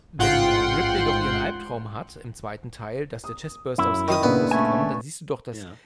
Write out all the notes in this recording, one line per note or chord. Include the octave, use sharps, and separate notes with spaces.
A1 G#2 F4 F#5 G5 C6
D#6
F#2 E4
D#3 D#6
A#2 C#3 B3 D4
A3 C#4 G#5